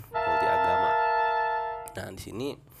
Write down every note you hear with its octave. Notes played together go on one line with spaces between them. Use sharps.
A#4 E5 F5 A5